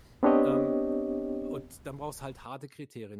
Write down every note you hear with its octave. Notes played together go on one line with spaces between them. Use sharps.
B3 C4 D4 G4 C#5 D#5